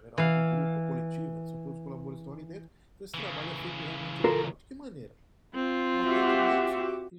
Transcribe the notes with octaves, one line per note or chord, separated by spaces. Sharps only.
E3 F5
C#3 E3
F4 A4 A#4
C4 F4
F#4 G4 E5